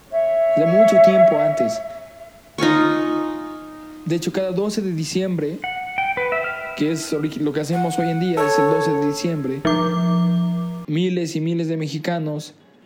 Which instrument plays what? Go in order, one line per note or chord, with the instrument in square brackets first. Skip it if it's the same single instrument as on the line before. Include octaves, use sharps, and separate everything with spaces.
[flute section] C#5 E5
[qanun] D#4 F4 G#5 C#6
[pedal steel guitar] F#5
G5
B4
E5
F6
[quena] F#5
[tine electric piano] A4 [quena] C#5
[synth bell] F3 D6